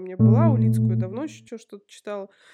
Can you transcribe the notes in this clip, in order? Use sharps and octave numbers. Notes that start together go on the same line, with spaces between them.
A#2 A3